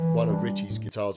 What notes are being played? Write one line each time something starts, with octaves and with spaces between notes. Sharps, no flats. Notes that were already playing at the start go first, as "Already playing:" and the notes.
Already playing: E3
G3 D4
A2